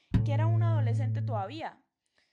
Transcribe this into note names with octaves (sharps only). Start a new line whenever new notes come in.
A2